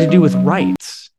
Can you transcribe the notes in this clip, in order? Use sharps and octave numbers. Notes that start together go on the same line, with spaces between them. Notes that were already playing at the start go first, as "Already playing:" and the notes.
Already playing: C#4 B4 D#5
F#3
F#3
C#4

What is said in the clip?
to do with rights.